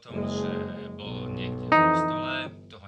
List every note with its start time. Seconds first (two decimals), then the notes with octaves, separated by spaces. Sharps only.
0.11 F#1 G#3
1.02 B1 G2
1.72 F2 E3 D#4
2.05 G1